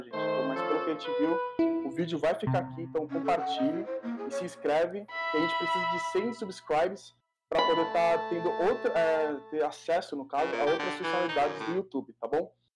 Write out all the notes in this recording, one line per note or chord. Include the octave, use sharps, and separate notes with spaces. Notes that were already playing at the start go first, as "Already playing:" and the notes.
D#3 A3 C5
F3 C#4 A4
B4
E4
C3
C#4
A4
F#5
D#5
E4
C5
A#3
G#4
C#5
E5 B5
A3 A5 B5
C#3
A#2
G4
D3
E3
D#4
F#2
A2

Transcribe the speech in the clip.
gente? Então, mas pelo que a gente viu, o vídeo vai ficar aqui, então compartilhe e se inscreve, que a gente precisa de 100 subscribes para poder estar tá tendo outra, é, ter acesso, no caso, a outras funcionalidades do YouTube, tá bom?